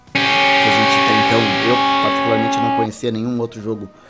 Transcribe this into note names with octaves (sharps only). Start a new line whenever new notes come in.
C#4 G4